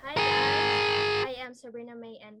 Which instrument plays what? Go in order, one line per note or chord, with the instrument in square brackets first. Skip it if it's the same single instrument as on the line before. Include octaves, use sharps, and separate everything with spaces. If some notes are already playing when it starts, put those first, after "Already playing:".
[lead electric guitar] G#4 A#4